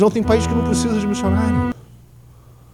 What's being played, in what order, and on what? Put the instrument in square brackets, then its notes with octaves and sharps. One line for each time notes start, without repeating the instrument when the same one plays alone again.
[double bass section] E2 [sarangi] B3
[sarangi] B3
[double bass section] F2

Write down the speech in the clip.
Não, tem país que não precisa de missionário.